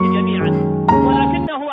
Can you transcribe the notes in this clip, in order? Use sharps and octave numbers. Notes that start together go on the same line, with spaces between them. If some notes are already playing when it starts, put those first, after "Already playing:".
Already playing: F#2 F#3 A#3 C#6
F#2 D#3 G#3 C#4
D#2 C#3 G#3 C#4 A#5
G#5